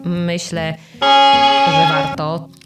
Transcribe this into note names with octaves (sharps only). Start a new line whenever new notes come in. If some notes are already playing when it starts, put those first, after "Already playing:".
C#4 G#4